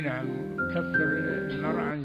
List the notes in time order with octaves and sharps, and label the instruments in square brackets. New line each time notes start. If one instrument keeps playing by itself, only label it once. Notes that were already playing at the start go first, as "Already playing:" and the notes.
Already playing: [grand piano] D#3 [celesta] G6
[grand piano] G3 D4 F4
[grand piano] F2 [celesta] F6
[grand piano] D#3 G#3 [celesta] G6
[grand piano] G3
A#3 D4 G#4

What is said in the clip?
نعم كفر المرء عن